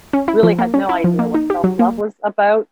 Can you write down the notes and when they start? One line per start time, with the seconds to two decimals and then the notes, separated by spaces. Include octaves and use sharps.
0.13 C#4
0.28 E4
0.43 F3
0.59 A#3
0.74 C#4
0.89 E4
1.04 F3
1.19 A#3
1.34 D#4
1.50 G4
1.64 F#3
1.79 A#3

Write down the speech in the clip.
really had no idea what self-love was about.